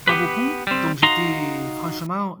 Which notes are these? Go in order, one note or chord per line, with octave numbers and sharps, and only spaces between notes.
B3 G4 B4
G3 C4
D#4 F#4 F5 A#5 C6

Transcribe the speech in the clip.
pas beaucoup. Donc j'étais, franchement,